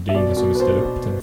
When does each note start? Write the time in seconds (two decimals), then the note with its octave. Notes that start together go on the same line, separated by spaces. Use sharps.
0.09 E5
0.15 B2 D5
0.37 B2
0.55 B4
0.60 B2 C5
0.83 B2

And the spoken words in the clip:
det är ingen som vill ställa upp till något